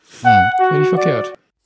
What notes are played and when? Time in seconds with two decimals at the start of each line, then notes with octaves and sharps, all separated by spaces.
0.25 F#5
0.60 F#4
0.97 D5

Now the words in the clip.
Finde ich nicht verkehrt.